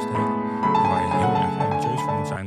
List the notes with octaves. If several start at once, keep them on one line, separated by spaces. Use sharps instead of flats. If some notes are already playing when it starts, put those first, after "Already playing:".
Already playing: A2 G#3 B3 A5 B5
A2 G#3 B3 B5
C#3 F#3 A3 B5
A5
G#5
A5
C#3 F#3 A3 G#5
F#5
A5
D3 A3 D4 A5
G#5
A5
B5
D3 A3 D4 A5